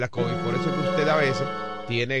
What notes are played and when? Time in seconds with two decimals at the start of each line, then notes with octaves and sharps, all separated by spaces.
0.17 G#2 E3 F#3 F4 A4 C#5 F#5 C#6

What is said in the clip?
la COVID. Por eso es que usted a veces tiene